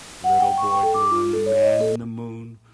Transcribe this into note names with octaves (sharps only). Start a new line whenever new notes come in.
F#5
G5
C#6
G5
A4
D6
F4
A4
C#5
D#5
A4